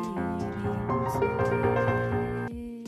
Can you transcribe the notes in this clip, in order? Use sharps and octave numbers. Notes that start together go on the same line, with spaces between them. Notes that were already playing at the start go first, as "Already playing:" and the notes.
Already playing: F3 C6
F2
A#1
A#1
F1 C6
A#5
F1
A#4
A#1 C5
A#4
A#1 A#4
C5
A#1 C5
A#1